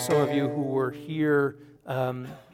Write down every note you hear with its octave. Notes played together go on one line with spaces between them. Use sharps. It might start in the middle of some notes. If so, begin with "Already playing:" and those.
Already playing: B2
D3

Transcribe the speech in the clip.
some of you who were here um,